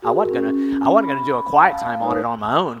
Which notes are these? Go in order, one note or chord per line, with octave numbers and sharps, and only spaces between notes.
F#4 G#4 A#4
C#4
B5
F5 A5
G#3 D#4 A#4 B4 C#5 D#6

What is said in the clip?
I wasn't gonna, I wasn't gonna do a quiet time on it on my own.